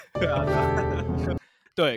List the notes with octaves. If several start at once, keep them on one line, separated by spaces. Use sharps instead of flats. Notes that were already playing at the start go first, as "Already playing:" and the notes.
E1 D5
D2 D3 A3
G4
E1 A4
D2 D3 A3
E1
E2 C#3 G3